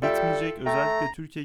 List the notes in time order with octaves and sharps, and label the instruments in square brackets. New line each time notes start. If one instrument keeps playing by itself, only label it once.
[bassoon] G3 [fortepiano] F4 E5 G5 [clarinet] A4
[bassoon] A3 [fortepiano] G5 [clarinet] A#5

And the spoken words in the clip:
bitmeyecek. Özellikle Türkiye